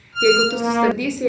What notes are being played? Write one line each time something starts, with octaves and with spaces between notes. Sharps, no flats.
F6
A#3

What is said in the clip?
jeigu tu sustabdysi,